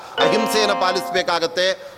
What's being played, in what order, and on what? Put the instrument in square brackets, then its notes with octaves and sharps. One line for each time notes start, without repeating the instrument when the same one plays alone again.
[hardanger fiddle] A#3 C4 [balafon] A#4 C#5 [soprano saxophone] C5 [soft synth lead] F5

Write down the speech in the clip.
ಅಹಿಂಸೆಯನ್ನು ಪಾಲಿಸಬೇಕಾಗತ್ತೆ.